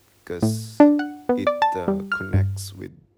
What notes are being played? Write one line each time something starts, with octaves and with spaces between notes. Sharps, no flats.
A2
D4
F#5
B3
D5
A5
G3
F6
G2